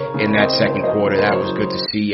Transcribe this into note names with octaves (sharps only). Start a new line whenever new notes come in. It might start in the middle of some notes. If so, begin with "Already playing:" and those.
Already playing: C#3 A#4 C#5
C#3
C#5
C4 C5 D#5
C#3
C5
C#5
F#3 C5 D#5
C#3
C5
F#3 A#4 C#5